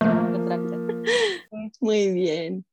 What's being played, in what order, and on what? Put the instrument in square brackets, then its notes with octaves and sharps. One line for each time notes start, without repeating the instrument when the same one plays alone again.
[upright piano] F3 [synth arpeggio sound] A3 [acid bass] A#3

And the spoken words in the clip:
Retráctate. Muy bien.